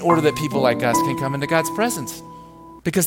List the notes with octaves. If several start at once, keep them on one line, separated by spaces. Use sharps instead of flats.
B2 C6
G3 A#3 D4
E3 B5